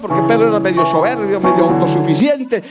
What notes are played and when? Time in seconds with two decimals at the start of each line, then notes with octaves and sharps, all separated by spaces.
0.10 C#3 E3 E4 B4 E5 G#5 C#6
0.77 E4 B4 E5 G#5 C#6
1.43 F#3 E4 B4 E5 G#5 C#6
1.56 E3
1.69 D3 F#3